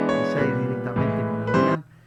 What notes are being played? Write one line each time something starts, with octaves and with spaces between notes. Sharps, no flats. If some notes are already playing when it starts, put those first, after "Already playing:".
Already playing: E3 G#3 B3 D4
C#5
A#2 G3 B3 B4
A2 E3 G#3
B4
E3 G3 C4 C5